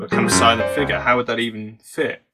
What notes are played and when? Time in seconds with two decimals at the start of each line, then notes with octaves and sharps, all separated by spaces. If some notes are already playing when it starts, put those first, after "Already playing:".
0.12 A#2 F3 G3 G#4 A#6 D#7
0.28 F#2 G6
0.45 C#7
0.60 C5 D5 G#5
0.79 C#2
0.92 D#5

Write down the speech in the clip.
a kind of silent figure? How would that even fit?